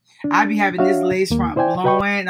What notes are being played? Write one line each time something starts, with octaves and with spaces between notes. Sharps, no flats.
D4
D4 F#4 C#5 E5 F5
D#2 A#3
E4 C5 D5 G5 G#5
F#4 B4 D#5 G5 B5 C#6